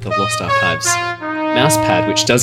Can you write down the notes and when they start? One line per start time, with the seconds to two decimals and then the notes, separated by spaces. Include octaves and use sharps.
0.11 D#5
0.48 C#5
0.85 F4
1.22 D#4